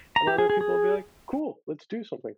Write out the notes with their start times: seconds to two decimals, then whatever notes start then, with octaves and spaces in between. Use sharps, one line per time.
0.16 A#5
0.27 G4
0.38 G#4
0.50 G#4
0.61 G#4